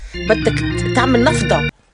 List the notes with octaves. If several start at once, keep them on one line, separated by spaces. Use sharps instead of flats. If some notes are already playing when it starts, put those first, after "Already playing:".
C2 F3 F4
D#3 D#4
A#2 D3 D4
D#3 D#4
A#2 F3 F4
C2
D3 A#3 A#4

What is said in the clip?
بدك تعمل نفضة.